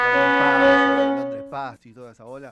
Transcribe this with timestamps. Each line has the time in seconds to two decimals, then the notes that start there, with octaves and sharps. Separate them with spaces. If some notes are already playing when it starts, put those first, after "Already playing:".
Already playing: B3
0.13 C#4
0.59 C#4